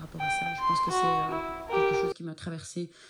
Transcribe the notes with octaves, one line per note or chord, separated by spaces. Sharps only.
G5
C6
F#4
E4
G4 A#4